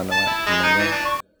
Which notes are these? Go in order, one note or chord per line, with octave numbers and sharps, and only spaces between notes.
A5
E4
G#3
D#4
E3
D4
C#6